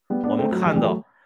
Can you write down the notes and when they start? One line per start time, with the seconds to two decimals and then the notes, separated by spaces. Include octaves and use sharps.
0.10 G3 B3
0.24 B3 D4
0.38 A3 C4
0.52 F#3 A3
0.66 E3 G3
0.76 E3 G3
0.84 F#3 A3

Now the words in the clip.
我们看到